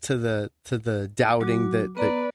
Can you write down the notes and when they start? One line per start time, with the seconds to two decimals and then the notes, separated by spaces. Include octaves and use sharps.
1.40 F#3 F#4 D6
1.97 B3 B4 D5 A#5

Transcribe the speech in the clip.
to the to the doubting that that